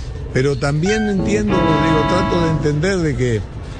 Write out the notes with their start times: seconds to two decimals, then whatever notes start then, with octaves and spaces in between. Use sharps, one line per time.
0.86 F#5 G6
1.18 E2 A2
1.48 C2 G#2 D#3 C#4 E4